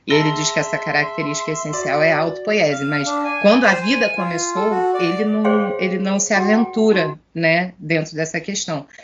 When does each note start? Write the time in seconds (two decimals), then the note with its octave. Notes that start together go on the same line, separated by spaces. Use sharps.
0.10 G#4 E5 A5 A#5 C6 A#6 C7 G7
1.73 F#4 D5
2.72 F5
3.06 D4
3.25 G#5
3.63 C5
3.82 G#5
4.17 F4
4.56 A4
4.71 F#4
4.94 D5
5.45 G#4 C5 C#5 F5 G5 C6
6.36 F#4 F#5 G5
6.92 D#4 F#4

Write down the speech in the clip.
E ele diz que essa característica essencial é a autopoiese. Mas quando a vida começou, ele não, ele não se aventura, né, dentro dessa questão.